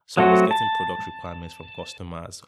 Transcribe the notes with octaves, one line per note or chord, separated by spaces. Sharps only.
F#3 A3 C4 F#4
A5